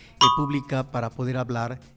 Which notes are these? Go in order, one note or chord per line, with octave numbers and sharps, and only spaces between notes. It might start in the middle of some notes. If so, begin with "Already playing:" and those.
B5 C#6 D#6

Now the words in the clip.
eh, pública para poder hablar